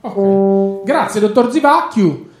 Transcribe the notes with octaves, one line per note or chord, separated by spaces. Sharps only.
G3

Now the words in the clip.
Ok. Grazie, dottor Zivacchiu.